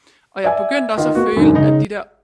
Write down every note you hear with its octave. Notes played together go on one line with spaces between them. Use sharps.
D5 E5 G#5
D#3 F4
A#3 F#4
E1 F#2 D3 D#4
C#3 D#4